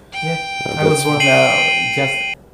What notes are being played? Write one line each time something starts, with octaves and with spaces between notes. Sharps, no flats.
G5
C7 D#7 F#7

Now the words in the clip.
Yeah. Uh, I was born uh, just.